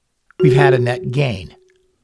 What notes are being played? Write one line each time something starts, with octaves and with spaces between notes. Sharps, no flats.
F#4
G4
F#4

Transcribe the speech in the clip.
we've had a net gain.